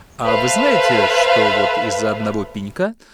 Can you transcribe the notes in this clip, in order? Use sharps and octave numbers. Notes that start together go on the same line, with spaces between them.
A4 B4 C5 E5 F5